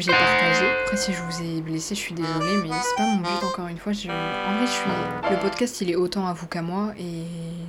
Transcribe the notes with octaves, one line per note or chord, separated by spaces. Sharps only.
C5 F#5
E3
D5
B3
B4
G5
F3
C5
G3 B3
E1 B1
E3 F4 D5 F5 A5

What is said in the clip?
j'ai partagées. Après si je vous ai blessé je suis désolée mais c'est pas mon but encore une fois. En vrai, je suis. Le podcast, il est autant à vous qu'à moi et